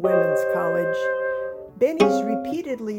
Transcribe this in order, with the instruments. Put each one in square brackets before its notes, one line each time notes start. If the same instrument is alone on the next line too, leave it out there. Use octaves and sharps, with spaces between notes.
[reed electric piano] G4 C#5 D#5 [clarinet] C5
[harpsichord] G3 G#4 C#6 [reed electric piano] C4 C#5 F5